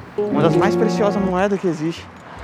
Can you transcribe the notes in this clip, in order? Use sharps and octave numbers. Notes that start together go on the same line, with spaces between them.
A#2 F#3 G#3 C#4
C#3
D#3
F3